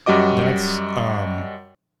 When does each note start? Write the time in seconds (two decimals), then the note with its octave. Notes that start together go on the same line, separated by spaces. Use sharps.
0.06 F#2 G3 F#4 D#5 D6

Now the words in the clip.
that's um